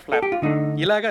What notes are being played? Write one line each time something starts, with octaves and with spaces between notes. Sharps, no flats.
A4
G4
F4
D3 A3 D4 D#4